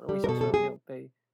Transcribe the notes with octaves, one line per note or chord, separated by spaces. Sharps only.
G3
A#4
B2 A4
A4
G3
G#4